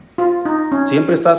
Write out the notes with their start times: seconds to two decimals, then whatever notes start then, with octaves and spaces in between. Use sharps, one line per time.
0.18 F4
0.45 D#4
0.72 C#4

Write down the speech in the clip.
Siempre estás